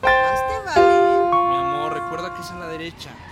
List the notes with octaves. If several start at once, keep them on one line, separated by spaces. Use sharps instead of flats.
C5 G5 A6
F4 G4
C#6